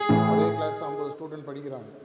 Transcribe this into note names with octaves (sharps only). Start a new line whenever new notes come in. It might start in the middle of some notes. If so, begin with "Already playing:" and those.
Already playing: G#4
A2 E3